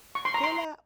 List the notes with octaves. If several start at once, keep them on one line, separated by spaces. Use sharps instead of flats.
C#6
C6
A#5
C6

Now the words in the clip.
que la